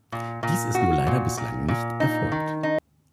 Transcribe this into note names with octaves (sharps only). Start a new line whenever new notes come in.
A#2
A#2
F#4
A#2
A#2
A#2
D#4
D#3
D#4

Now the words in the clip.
Dies ist nur leider bislang nicht erfolgt.